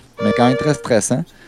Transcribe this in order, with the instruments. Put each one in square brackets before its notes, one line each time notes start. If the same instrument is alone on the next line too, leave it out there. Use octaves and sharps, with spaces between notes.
[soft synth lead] A#4 [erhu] D5